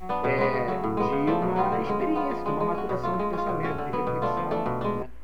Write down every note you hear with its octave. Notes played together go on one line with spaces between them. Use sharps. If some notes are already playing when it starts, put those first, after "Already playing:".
Already playing: F#3
B3 D4
B2
G#3 B3 F#4
C#3
F#3 A3
A2
G#3 B3
C#3
F3 A3 D4
B2
F#3 B3 F4
D3
G#3 C#4
F3
B3 F4
F3
G#3 D4
G#3
C#4 F#4
B2
A3 F4
G#3
C#4 F4
B2
A3 C#4 F#4
D3
F#3 B3
B2
A3 D4 F4
F3
A3 D4
B2
G#3 D4